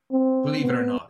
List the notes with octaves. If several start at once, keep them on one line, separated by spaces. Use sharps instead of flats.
C4
B3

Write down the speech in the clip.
Believe it or not,